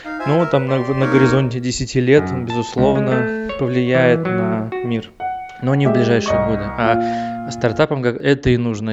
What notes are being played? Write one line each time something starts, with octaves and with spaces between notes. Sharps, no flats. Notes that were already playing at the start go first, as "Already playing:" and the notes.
D#4 F5
F4 C5 E5 G#5
A#4 E5
B4
G4 D5 C6
A#3 D#4 A#4 C#5
F#2
A5
C#2
G#3
A3
C#5
E3
F#3
F#4
F#5
G#3 G4 E5
C2 D#5 C#6
A#2 F4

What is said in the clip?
но там на, на горизонте 10 лет он, безусловно, повлияет на мир. Но не в ближайшие годы. А стартапам как это и нужно.